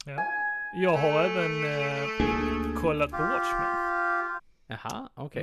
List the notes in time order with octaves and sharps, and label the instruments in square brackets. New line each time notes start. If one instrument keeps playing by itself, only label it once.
[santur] G#5
[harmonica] A3
[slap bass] D2 A#3 D4 [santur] G#4
[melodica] F4 G4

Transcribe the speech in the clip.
Ja. Jag har även eh, kollat på Watchmen. Jaha, okej.